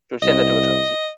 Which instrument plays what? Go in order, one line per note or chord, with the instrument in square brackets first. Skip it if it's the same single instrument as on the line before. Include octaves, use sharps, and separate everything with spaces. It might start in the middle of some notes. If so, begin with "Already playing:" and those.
[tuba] C2 [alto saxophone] D#5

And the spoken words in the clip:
就现在这个成绩，